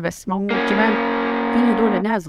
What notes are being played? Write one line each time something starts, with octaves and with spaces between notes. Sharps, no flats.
A#3 C#4